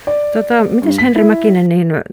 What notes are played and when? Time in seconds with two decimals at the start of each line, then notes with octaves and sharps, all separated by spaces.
0.07 D5
0.82 G2
0.98 B6
1.16 E4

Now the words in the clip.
Tota, Miten Henri Mäkinen, niin